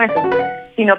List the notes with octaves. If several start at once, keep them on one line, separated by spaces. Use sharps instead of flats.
D5
A5
F#4
B4
F#5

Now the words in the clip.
eso, sino